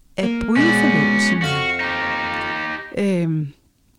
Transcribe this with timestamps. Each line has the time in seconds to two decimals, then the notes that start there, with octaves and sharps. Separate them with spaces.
0.23 A#3
0.56 B2 G#3 C#4 F#4 D5
1.42 F2 F#4 F5 C#6
1.80 D#4 G4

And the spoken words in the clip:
at bryde forlovelsen med ham. Øh,